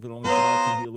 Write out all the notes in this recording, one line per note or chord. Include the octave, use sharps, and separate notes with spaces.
F#3 B3 F4 C5 A#5 D#6